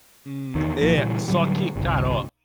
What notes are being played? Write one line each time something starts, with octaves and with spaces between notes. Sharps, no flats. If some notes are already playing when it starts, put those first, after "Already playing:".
E2 D#3
C2 A#2 F3 A#3
A#2 C#3 E3 G3
A2 D3 F#3 G3
G1 C2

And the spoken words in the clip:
Hum, é, só que, cara, ó,